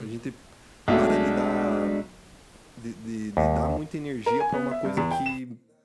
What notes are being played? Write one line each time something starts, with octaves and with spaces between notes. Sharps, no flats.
B1 F#3 G#3 A3 D4
D#2
A#4
G#5
B3
E5
G2
E2
G5
E7